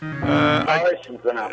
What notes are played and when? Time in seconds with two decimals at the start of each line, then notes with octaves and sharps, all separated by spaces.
0.02 D#3
0.12 C#3
0.22 A#1 B2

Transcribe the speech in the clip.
خواهش می‌کنم.